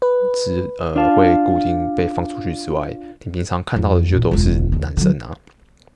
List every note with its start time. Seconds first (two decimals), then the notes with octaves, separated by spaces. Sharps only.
0.02 B4
0.96 D4 F4 F5 A5
3.76 F2
4.12 E1 A#1
4.31 E1 C#2
4.72 D#2 D#3
4.97 D3 F#3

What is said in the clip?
之呃会固定被放出去之外，你平常看到的就都是男生啊。